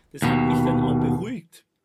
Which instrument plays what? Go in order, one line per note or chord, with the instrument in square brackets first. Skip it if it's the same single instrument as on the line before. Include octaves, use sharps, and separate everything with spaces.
[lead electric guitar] D#2 B2